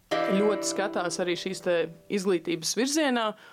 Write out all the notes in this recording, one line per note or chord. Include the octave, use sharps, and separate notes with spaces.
E3 D4 E4 G4 D#5 F5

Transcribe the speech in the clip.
ļoti skatās arī šīs izglītības virzienā.